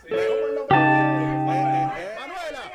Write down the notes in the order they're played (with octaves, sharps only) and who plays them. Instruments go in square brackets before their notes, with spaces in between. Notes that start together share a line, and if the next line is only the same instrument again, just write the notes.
[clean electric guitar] A4 C#5
[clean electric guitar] C#3 D#4 [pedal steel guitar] G4 A5